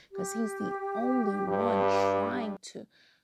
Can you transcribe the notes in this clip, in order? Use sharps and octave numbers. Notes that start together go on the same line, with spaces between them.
G4
G2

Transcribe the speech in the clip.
because he's the only one trying to